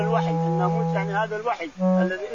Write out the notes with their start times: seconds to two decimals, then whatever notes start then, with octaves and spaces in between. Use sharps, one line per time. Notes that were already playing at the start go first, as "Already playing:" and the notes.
Already playing: E3
1.78 F#3